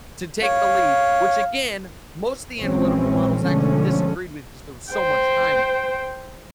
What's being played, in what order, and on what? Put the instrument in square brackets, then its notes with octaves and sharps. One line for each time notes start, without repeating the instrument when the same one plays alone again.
[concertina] C#5 [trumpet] F5
[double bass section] A#1 E3 F#3 G#3 C4 C#4
B2 D3 F3 G#3 A3 C#4
[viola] C5 G5